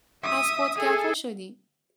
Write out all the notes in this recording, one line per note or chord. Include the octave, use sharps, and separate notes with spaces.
E5 D#6
G#4 A4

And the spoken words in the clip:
پس خودکفا شدیم.